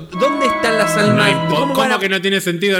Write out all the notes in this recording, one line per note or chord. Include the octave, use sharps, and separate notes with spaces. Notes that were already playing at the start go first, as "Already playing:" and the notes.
F#3 G#3 D#4 E4 C#6
E3 E5
B5